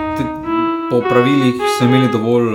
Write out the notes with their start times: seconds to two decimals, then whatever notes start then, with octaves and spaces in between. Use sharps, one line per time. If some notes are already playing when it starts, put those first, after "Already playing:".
Already playing: D#4
0.44 E4
1.01 F#4
1.60 G#4
1.89 G#4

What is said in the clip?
te, po pravilih so imeli dovolj.